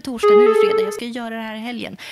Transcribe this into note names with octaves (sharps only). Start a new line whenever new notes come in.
G#4
A4